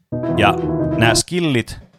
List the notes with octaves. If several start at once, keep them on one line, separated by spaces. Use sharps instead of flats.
B2 D#4
E4
E2
F4
E3 F#4
F4
D#2
E4
C2 D#4
E4
A#2
F4